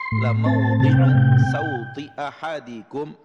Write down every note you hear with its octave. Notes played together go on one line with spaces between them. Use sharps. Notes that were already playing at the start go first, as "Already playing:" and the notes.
Already playing: C6
A2
C4 A5
C3 A5
G5
F5
G5
A2